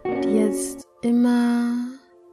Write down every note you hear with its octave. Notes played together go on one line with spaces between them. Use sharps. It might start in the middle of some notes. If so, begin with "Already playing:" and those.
A#3 C#4 D4 F#4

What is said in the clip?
die jetzt immer